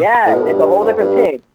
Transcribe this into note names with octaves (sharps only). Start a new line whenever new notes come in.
A2
B2
G2
F2
G2